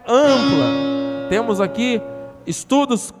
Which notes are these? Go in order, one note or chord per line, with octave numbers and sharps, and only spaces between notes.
A#2 C#4